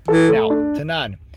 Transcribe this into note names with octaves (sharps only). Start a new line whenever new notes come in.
E3 A4
A3
D4